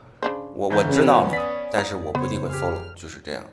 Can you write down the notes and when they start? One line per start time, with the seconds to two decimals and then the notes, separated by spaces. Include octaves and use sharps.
0.23 C#3 D4 C5
0.70 E3 B3 C#4 A#5 G6
1.33 D5 D#6 B6
1.78 A#5
2.15 C#3 B3 C5 C#5
2.49 G4 G#4 F6